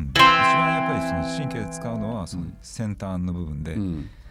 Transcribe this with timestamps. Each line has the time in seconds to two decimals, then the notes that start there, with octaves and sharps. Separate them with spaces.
0.16 E3 C4